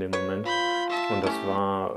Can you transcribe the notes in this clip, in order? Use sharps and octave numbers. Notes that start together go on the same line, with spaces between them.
B4 C#5
F4 B5 G6
E5 A5
A3 C#4 E4 G4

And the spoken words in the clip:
dem Moment. Und das war